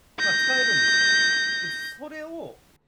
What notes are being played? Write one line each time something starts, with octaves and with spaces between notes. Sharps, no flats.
G6 A#6